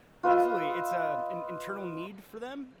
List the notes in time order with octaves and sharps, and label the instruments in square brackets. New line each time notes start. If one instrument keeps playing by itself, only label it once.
[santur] F4 B4 D#5 E5